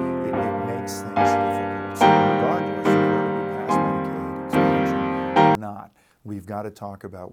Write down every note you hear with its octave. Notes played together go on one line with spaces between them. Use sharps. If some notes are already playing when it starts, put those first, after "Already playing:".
Already playing: F2 C3 F3 G#3
G2 G3 A#3
G2 G3 A#3 F5 G#5
G#2 D#3 G3 A#3 G5 A#5
G#2 D#3 G3 A#3
F2 D#3 G3 A#3 G#5 C6
F2 D#3 G3 A#3
D#3 G3 A#3 G5 A#5